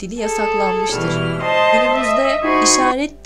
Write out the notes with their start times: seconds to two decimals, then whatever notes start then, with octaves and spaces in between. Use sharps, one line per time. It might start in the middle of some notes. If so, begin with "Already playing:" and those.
0.19 G#4 A4
0.92 B2 E3 G3 F6
1.40 C5 D#5 A5 C6
1.93 D#5 E5
2.42 D#4 F#4 C5 G#5 B5 C#6